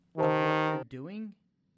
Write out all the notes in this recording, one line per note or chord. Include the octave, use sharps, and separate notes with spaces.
D#3 G4 C5 A5